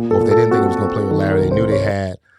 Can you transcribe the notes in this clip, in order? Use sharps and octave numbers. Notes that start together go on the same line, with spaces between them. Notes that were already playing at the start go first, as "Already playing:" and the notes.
Already playing: A#2
A4
A#2
A4
C4 F#4
C4
D#3 A4
A#4
C2
C5
C#5